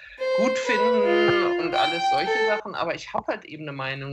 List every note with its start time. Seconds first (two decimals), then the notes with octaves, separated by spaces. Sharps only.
0.19 C5
0.65 B4
1.03 F4
1.74 G5
2.27 A4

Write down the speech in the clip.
gut finden und alles solche Sachen, aber ich habe halt eben eine Meinung.